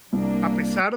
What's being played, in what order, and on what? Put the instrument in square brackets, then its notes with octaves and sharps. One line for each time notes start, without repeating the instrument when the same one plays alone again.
[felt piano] C2 [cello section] A#3 D4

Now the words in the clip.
a pesar